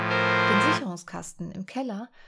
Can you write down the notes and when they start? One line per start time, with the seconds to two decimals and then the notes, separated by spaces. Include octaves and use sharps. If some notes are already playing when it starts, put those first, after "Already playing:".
Already playing: A2 F3
0.09 A#4 C5